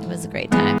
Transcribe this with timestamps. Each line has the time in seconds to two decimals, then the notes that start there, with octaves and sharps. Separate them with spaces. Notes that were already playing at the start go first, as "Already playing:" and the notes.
Already playing: G#2 E3 A3
0.51 G#2 E3 G#3 B3